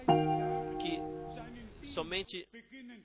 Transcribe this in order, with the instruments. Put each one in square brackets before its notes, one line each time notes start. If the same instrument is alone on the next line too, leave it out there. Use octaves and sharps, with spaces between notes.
[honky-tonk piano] D#3 F#4 F5 G5 F7